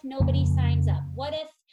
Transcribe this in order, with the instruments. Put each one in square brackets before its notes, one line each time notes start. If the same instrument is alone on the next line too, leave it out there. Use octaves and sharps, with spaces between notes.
[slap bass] F2 C#3 F3 A#3